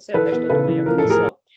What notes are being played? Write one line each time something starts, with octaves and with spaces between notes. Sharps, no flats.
E3 A4 B4
B3
C#3 A4 B4
E3
F3 A#4
A4
A2
G#4 A#4